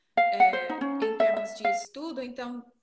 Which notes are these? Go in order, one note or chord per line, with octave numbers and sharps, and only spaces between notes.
F5
F#5
C5
D#4
C#4
A4
E5
E5
F5